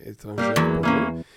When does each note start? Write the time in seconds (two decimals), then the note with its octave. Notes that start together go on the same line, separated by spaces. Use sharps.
0.38 G3 A#3 G4
0.56 E2 F#3 A#3
0.83 E3 A#3 C#4